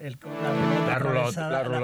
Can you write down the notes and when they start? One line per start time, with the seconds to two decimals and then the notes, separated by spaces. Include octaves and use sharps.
0.21 E3 A3 D4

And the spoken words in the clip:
la rulota